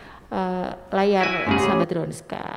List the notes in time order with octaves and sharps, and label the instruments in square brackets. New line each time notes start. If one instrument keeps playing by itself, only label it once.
[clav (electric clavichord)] E4 F#4 G#5
[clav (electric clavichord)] G#2 C#3 G#4 [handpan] A3 C#4 G4